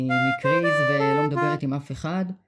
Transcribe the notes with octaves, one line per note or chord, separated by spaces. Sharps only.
F5
C5
D5
A4
F4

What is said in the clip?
מקריז ולא מדברת עם אף אחד,